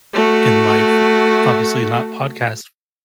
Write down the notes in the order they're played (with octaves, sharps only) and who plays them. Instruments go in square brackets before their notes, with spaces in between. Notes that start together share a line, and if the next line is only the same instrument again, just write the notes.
[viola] A3 F#4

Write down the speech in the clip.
in life, obviously not podcast